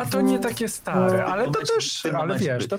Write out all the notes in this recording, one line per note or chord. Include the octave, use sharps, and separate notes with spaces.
G3
F#3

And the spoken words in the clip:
A to nie takie stare, ale to momencie- też, w tym ale momencie wiesz, to